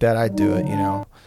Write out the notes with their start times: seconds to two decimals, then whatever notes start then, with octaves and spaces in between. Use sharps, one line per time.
0.24 G3
0.35 D#4
0.45 F#3
0.55 D3
0.65 D4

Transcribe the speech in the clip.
that, I'd do it. You know,